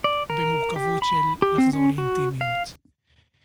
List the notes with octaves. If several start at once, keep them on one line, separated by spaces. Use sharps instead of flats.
D5
A#4
G4
B5
G4
C4
C#4
F#4
F5